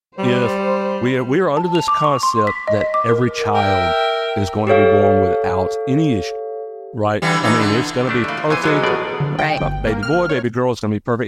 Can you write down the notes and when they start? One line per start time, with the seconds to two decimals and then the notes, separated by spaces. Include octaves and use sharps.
0.18 G3 C5
1.57 A5
1.75 F7
1.88 D6
2.04 C#6
2.23 C6
2.47 B6
2.68 D#5
2.81 B6
2.94 D6
3.09 A#4
3.53 A#4 E5 G5
4.67 G4 A4 C#5 F5
7.22 D3 E3 G3
7.43 E3 D#4
7.60 D3
8.07 G3 A3 D4
8.24 E3 A#3
8.37 F3
8.50 E3 B3 C5 G#5
8.63 F#3 G#3 B3
8.84 A1 B2 D5
9.20 D3
9.39 G5
9.61 G1
9.87 A#3
10.03 F6
10.29 C#5